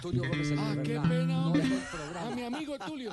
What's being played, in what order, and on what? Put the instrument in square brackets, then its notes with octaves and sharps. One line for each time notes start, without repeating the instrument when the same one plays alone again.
[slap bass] B2
C3
D3
E3
D4
C4